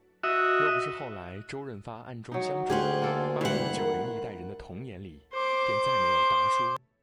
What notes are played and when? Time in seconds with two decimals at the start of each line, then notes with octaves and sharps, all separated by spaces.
0.23 F#4 D#5 E5
2.32 F#3 D#4
2.70 D2 G4 G#4 C5 F5 F#5
3.02 A#3 F4 A4
3.41 G2 E3 C5 F#5
3.76 A#4
5.33 C5 D6